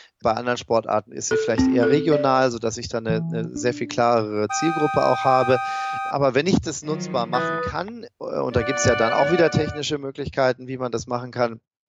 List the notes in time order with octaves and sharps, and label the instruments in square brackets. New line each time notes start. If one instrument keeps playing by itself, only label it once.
[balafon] A4
C4
A4
D5
[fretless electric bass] E3
D4
[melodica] G5 D#6
[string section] D#3 F3 F#3
[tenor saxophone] E3 [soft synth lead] B4 [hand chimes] D#6 F#6 A6
[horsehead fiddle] D5 F#5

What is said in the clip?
Bei anderen Sportarten ist sie vielleicht eher regional, so dass ich dann eine, eine sehr viel klarere Zielgruppe auch habe. Aber wenn ich das nutzbar machen kann, äh, und da gibt es ja dann auch wieder technische Möglichkeiten, wie man das machen kann,